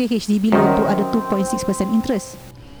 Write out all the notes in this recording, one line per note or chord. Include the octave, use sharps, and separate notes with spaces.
F#2 D#3 C4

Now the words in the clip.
say HDB loan tu ada 2.6% interest.